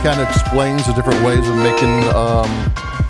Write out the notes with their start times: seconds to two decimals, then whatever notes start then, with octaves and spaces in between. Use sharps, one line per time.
0.12 E5
0.44 G5
1.03 F4
1.57 A#4 E6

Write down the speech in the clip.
kind of explains the different ways of making um,